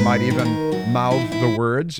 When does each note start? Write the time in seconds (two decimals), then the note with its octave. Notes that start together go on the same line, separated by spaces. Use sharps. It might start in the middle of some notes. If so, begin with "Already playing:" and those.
Already playing: G#2 B4
0.30 D#3 A#4
0.39 G#4
0.45 A#4
0.72 F#2 F#4
1.11 E3 E4
1.21 D#4
1.32 E4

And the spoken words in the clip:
might even mouth the words